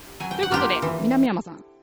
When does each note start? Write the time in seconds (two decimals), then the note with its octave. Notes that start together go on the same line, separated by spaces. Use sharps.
0.20 F#3 G#5
0.31 G5
0.43 F#5
0.51 A#3 D4 F4 G4 G5
0.82 E3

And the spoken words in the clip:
ということで、南山さん、